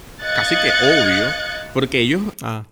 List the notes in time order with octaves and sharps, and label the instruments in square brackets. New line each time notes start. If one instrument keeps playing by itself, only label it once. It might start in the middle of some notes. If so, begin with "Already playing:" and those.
[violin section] D#5 F5 F#6 G#6 A6 C#7